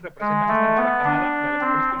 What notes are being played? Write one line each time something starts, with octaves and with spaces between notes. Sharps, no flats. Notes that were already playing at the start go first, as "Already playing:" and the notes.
G#3
A3
B3
D4
C4